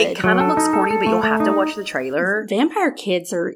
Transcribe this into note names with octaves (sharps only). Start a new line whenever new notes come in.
F#3
A4
D#4
A4
A4
A3
A3
D#4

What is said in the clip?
it kind of looks corny but you'll have to watch the trailer Vampire kids are